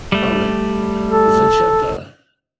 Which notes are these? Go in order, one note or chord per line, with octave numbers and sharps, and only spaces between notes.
G3 A3
A4